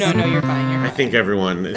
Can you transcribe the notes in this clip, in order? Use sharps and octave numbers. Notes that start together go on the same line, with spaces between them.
E3
A2
C3
D3
C3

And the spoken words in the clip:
no, no. You're fine. You're fine. I think everyone is.